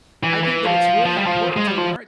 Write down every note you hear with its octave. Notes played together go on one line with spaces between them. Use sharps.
E3
E3
F3
F3
G3
F3
G#3
G3
F3